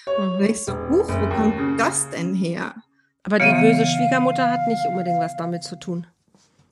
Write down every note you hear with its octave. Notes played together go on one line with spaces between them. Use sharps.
C#5
E1
F#1
D#2
C#3
C#3 E3 B3 F5 C#7 D#7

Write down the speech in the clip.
Mhm. Und ich so, huch, wo kommt das denn her? Aber ja. die böse Schwiegermutter hat nicht unbedingt was damit zu tun.